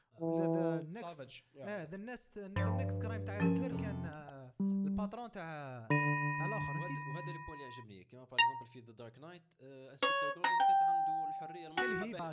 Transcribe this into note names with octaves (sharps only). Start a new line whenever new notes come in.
E3
G2 F3 D5
F3 C#4 A#4 G#5
F2 C3 A4
G3
D3 B5 A#6 D#7
A#5
C#5
A#5
G5
F#4